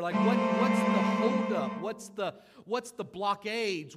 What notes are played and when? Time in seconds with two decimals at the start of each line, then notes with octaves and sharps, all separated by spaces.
0.10 G3 A3 A#3 C5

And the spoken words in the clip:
Like what, what's the holdup? What's the, what's the blockades?